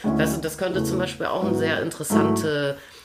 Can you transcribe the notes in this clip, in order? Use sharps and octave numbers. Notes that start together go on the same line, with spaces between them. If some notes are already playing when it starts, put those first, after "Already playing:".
D2 D3 G#3 C#4 E4
E2 C#3 E3 A3
G#2 F#3 B3 E4
G#2 F#3 A3 E4